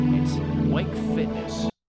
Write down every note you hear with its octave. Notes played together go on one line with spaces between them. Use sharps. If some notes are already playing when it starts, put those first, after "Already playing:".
Already playing: E2 D3 B3
E2 D3 A3
E2 E3 A3 E4